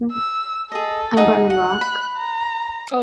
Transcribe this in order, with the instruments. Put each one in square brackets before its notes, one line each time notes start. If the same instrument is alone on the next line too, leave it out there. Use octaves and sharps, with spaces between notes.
[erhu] E6
[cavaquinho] G#4 D#5 [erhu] A4
[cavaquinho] D#4 G#4 F#5
[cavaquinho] F#5 [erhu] F#6
[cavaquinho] B5
[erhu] A#5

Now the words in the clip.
her. And Bretman Rock, Oh